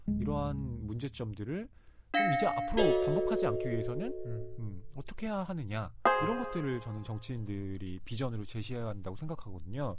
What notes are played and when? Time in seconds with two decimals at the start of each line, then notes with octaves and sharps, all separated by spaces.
0.08 D1 G#3
2.14 D4 F5 A#6 B6 C#7
2.77 F#4 A4 B4 C#5 D#5 E5
6.05 G#4 C5